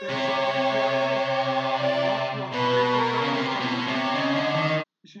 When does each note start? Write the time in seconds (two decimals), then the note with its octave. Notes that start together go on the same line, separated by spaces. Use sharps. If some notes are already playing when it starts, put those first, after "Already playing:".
Already playing: C#5
0.09 C3
1.71 D5
2.52 B2 B4
2.93 A#4
3.22 C#3
3.33 C3
3.60 B2
3.74 C#5
3.87 C3
4.14 C#3 D#5
4.35 D3
4.55 D#3